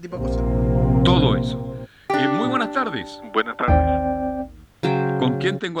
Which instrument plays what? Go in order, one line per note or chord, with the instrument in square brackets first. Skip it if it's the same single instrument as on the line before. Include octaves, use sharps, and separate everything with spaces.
[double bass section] A#1 C3 A#3 C4
[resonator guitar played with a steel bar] D4 G4
[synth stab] A1 D#2 [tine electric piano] C4 D5 G5
[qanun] C#3 F#3 C5 G5